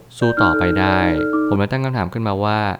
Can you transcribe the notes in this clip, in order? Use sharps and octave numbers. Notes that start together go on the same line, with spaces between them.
D5 G6
D#4 F6
A4
D#4
D5
D#4
A4 F6
D#4 D6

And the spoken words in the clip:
สู้ต่อไปได้ผมเลยตั้งคำถามขึ้นมาว่า